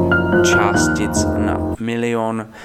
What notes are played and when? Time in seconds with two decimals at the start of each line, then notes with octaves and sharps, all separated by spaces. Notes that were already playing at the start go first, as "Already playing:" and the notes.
Already playing: F#1 F#2 F3
0.11 F6
0.32 F3 F#6
0.53 F6
0.74 D#2 F#6
1.16 F1